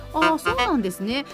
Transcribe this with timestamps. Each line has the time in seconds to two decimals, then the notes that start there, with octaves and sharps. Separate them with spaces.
0.22 F3
0.46 F3
0.58 B3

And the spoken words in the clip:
ああそうなんですね。